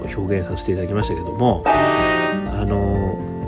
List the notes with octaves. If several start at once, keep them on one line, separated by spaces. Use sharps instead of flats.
D#4 F#4 G4 D#5 E5 G#5 A5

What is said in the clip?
表現させていただきましたけどもあの